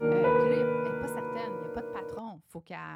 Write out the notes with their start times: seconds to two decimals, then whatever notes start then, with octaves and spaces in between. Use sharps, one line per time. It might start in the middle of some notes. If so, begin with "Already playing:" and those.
Already playing: D#3 F#3 A#3 D4 A#4
0.24 B4